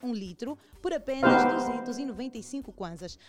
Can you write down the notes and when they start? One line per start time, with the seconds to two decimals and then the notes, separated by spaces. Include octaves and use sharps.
1.23 B3 D#4 G4 B4 C5 F5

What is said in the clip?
1 litro, por apenas 295 kwanzas.